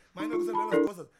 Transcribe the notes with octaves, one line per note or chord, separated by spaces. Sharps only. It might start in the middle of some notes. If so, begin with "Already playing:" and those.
D#4
F4
A5 B5
D4 E4 A4 A#4 D5